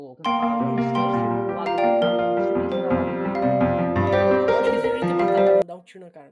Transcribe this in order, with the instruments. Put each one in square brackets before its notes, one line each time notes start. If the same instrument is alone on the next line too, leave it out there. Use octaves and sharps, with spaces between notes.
[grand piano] A#3 [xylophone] G5 C6
[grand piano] A#3
C3
A#3
[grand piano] G3 [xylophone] G5 C6
[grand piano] A#2
G3
G4
[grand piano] F4 [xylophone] F5 A#5
[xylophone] D5 G5
[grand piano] A#3
[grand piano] F3 [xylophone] A#4
[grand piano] F4
G3
F2
[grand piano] G3 [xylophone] C5
[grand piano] F2
G3
G3
[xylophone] F5
[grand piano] C3 [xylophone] D5
[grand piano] F2
F3
G2
[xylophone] D5
[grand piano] G4 [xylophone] C5
[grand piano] C4
[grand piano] A#4 [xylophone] C5
[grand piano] A#4
A#4
F3
[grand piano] G3 [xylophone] F5
[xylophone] D5
[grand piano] G3 [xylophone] C5
[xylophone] D5